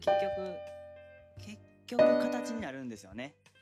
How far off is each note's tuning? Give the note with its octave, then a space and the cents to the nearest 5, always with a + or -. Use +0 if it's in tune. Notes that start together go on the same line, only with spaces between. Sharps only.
D5 +30 G5 +0
B3 +0 D4 +0 D#5 +0